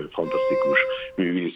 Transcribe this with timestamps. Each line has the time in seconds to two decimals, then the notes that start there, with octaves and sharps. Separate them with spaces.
0.24 C5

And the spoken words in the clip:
fantasztikus művész